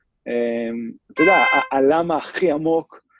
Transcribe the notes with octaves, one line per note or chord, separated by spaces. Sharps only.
C5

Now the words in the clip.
Um, אתה יודע, הלמה הכי עמוק,